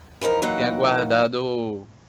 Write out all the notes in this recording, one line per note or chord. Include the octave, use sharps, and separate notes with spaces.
E3 F3 D#4 A#4
E3 F#3 A#3 D#4 F#5 G5